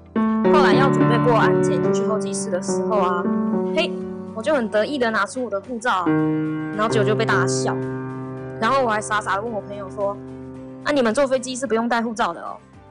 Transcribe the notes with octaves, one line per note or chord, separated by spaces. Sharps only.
A3
F#3
D3
D3
F#3
G3
F#3
G3
A3
F#3
D#3
C3
C3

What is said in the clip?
后来要准备过安检进去候机室的时候啊。嘿，我就很得意的拿出我的护照啊，然后结果就被大家笑，然后我还傻傻的问我朋友说：“啊，你们坐飞机是不用带护照的哦？”